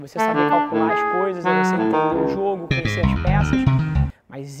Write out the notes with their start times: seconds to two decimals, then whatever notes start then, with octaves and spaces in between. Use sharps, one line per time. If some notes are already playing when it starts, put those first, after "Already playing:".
0.18 A3
0.34 D3
0.49 D4
0.72 A2
0.89 G#4
1.45 F#3
1.78 A2
1.93 D#3
2.13 C#2
2.71 C3
2.85 G#2
3.03 C2
3.15 E2
3.27 G1
3.40 D2
3.53 C4
3.66 C3
3.79 D#3
3.95 C#2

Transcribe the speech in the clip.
Você saber calcular as coisas, é você entender o jogo, conhecer as peças. Mas